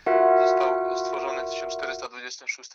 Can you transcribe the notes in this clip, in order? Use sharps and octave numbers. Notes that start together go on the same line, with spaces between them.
F4 F#4 A#4 E5 F#5